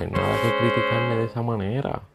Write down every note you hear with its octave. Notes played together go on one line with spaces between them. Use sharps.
G#3 C#4 G#4 C5